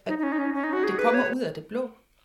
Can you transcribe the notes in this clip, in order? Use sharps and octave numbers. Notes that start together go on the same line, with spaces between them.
D#4
D#4
C#4
D#4
C#4
C#4
D#4
F#4
G#4
B4
C#5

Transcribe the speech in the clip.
at det kommer ud af det blå.